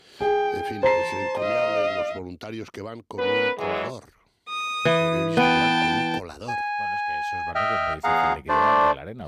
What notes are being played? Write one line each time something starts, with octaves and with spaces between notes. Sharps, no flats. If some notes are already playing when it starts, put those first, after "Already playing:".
G#4 G5
C5 A5 A#5 C7
D#5 F5
B3 C#4 A#4 B4
E3 F#3 G#3
D#6
E3
B3 G5 A5
G#5
D#5 E5 G5 F6
E2 G#4 F5 F#5 A#5
A3 D4 C5 D5